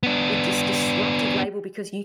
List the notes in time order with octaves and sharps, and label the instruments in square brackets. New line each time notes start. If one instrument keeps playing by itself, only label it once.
[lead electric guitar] B3 D4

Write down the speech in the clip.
with this disruptive label because you